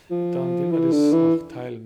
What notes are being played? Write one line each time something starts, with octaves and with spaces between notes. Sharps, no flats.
F3
E3
D3
E3